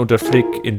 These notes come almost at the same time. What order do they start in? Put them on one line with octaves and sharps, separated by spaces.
E4 G#4 F4 A#4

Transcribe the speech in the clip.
unter Flick in